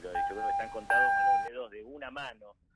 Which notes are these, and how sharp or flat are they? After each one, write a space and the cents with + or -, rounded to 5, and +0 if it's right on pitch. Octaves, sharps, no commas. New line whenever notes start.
G5 +30
G5 +25